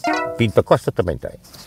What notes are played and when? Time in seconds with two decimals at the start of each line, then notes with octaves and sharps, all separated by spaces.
0.04 F5
0.07 D#4
0.10 F#4
0.13 B4
0.16 E5